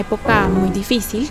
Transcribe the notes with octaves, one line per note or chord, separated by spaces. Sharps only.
D2 C#3 E3 C#5
A#4
G4
C#3 E3 F#4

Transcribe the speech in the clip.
época muy difícil